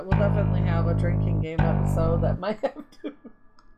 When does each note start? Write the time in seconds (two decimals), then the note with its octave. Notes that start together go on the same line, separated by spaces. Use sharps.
0.11 G#1
1.58 G1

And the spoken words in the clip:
We'll definitely have a drinking game episode that might have to.